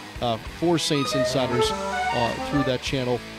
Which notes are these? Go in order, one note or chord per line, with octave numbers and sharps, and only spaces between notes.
D#6
D#5
C3
A4
G3
F#5
A#5
C4
D5